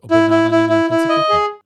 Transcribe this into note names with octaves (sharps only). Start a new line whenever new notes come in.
E4
E4
E4
E4
E4
D#5
G#4